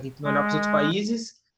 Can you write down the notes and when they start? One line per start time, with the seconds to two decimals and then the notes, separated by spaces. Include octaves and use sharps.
0.24 G#3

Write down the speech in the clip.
tentando olhar para os outros países,